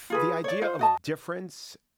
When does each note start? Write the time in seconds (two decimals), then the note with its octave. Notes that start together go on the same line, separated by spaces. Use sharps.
0.10 F4 G#4 B4
0.44 C#5 D5
0.62 F4 C5
0.79 F#4 D#5 A5